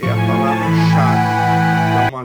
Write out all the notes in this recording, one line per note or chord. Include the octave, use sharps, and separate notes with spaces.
A2 F3 C#6
G#5
A5
A2 E3 B5
G#5
G5
F#5